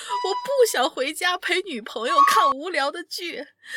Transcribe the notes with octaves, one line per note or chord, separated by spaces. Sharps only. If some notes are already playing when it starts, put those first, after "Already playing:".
B5
C#6
D#6
C#6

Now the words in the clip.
我不想回家陪女朋友看无聊的剧，